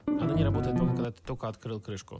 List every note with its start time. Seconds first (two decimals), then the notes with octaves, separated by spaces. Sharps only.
0.08 D4
0.22 E3
0.34 G1
0.54 B2
0.76 F3
0.88 B2